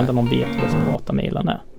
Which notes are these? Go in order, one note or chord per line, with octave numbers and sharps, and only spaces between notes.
A#4
C#3 A#3
G2 F3 A4
A1 G#2 D#3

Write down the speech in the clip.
inte de vet hur desperata Milan är.